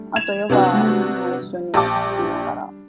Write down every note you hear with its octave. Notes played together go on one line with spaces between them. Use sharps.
G#6 E7 F7
C3 B3 D4 F#4
A#1 G4 A5 D6